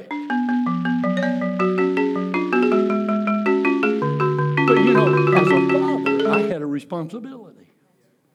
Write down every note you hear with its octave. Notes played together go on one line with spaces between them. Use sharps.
D4
B3
B3
F3
B3
F#3
C#5
B3 D5
F#3
F#3 F#4
C#4 F#4
C#4 G#4
F#3
D4 F4
B3 F#4
G#4
G#3 F#4
G#3
G#3
G#3
C#4 F#4
C#4 F4
A3 G#4
D3
D3 F#4
D3
C#4 F4
F#4
C#4 F4
F#4
D3 F4
F#4
D3 F4
F#4
F#3 F4
C#4 F#4
F4
C#4 F#4
C#4
C#4 G#4
A4
G#3
G#4